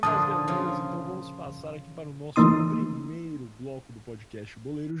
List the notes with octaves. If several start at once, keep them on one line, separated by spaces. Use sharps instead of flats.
A#2 D3 F3 A5 D#6
C#3 F3
E3 A3 A#3 D#4 C6 D#6